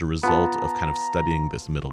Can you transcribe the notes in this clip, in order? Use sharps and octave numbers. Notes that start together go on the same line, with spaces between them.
B3 F4 A5 A#5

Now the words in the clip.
a result of kind of studying this middle